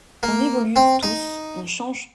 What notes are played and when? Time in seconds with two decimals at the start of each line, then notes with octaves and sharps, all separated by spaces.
0.23 A#3
0.76 C4
1.03 D#4